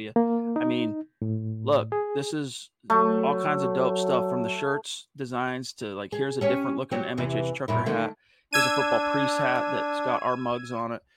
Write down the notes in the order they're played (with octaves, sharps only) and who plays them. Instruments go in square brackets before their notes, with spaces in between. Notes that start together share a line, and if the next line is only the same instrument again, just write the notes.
[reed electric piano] A#3
D#4
A2
G#4
[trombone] F#3 [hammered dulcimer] A3
[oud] G#4
C#4 G4 C#5
F#3 C4 G4
E2 C3 E3
F#2 A#2 E4
D3 D#3 A3
[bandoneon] D4 [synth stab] E6 G#6 D#7